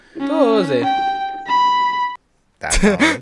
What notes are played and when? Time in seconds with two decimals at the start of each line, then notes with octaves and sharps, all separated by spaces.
0.20 C#4
0.84 G5
1.47 B5